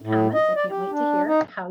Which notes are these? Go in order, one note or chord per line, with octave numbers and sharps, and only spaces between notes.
A2
D#5
D5
G4
D4
D#4